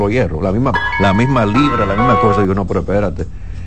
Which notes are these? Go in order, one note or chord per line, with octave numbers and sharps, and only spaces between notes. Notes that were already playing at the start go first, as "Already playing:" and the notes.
B5 G#6
A#5 C#7
E2 C6 E6
B4 F#5 C#6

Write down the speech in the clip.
los hierros, la misma, la misma libra, la misma cosa. Digo, no, pero espérate.